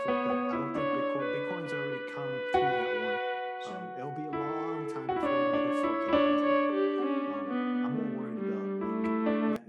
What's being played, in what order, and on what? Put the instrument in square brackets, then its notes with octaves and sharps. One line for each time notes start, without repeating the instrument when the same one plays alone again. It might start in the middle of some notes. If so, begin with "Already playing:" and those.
Already playing: [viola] C#5
[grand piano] B3
B3
E4
[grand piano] D4 [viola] C#5
[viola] B4
B4
B4
[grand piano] F#4
[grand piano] E4 [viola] A4
[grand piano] F#4
E4
[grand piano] D4 [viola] C#5
[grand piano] D4
[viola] C#5
[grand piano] E4
E4
[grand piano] D4 [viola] C#5
[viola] C#5
G4
C#4
B3
A3
G3
[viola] A3 [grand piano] E4
[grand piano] E4
D4